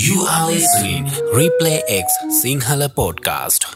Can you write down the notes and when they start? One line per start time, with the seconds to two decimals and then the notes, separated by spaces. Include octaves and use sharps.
0.20 G#3
0.48 G3
0.61 F5
0.87 C#3
1.16 A#4
1.36 B4
1.69 D#5
1.98 F#5
2.22 D#4